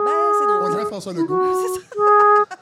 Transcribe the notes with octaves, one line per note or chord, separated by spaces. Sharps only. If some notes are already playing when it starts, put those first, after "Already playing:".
Already playing: G#4
E4
F#4
G#4